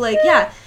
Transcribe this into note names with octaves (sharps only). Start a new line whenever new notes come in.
D#5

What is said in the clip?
like, "Yeah,